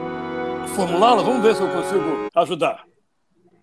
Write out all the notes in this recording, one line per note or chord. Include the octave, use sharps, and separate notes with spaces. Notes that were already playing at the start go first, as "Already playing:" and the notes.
Already playing: F#2 E3 B3 F#4 B4
C#3 F#3 C#4
G#3 D#4 G#4